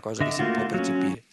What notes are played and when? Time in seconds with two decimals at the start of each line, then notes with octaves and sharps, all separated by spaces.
0.20 D3 D#5 E5
0.39 A3 A#3 C4 F4 F#4
0.74 F#3 C#4